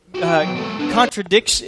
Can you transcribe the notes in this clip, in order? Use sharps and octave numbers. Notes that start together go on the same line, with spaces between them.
F#4 G4
G5
F#3 B3
G#3 A4
B3 D4
C5 C#5